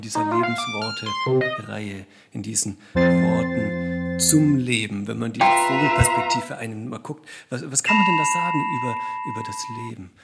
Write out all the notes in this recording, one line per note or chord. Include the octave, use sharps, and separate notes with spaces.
D#4
F4
F5
D6
F6
C6
C3
D#5
F2 F3 C4 C5 A6 C7
F4 B4 E5 G5 A#5
A5 B5 A#6 C7 E7 F7